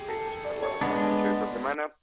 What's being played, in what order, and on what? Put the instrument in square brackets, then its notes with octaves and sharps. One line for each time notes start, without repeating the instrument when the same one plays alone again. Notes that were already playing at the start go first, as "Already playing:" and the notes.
Already playing: [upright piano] G4 G#4
A4
D5
C#5
[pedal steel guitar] G#3 B3 D4 [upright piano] D5